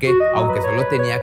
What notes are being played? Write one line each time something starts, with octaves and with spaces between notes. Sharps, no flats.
F#4
D#5
F#3
B4
C#5
B4
C#5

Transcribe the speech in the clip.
que, aunque solo tenía